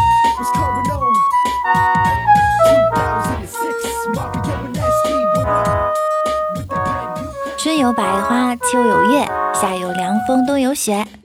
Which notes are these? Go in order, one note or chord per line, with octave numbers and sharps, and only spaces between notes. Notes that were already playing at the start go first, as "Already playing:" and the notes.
Already playing: A#5
B3 F#4 B5
C#6
B5
B3 F#4 A#5
G#5
E5
G#3 D#4 F#4 A#4
A#4
A#3 D#4 F#4 B4
D#5
G#3 B3 E4 D#5
B3 D#4 F#4 C#5
D#5
C#5
C#5
G#3 C#4 E4
B4
G#3 D#4 F#4 C#5
F#5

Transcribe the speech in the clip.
what's going on? 2006, Mario and Nasty, what up? With that brand new 春有百花，秋有月，夏有凉风，冬有雪。